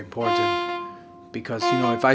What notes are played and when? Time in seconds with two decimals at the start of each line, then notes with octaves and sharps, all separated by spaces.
0.22 F4
1.61 F4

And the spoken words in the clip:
important because you know if I